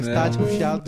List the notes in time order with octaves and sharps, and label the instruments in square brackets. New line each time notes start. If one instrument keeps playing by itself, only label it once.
[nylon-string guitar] A#2
G#3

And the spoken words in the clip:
estático, um chiado.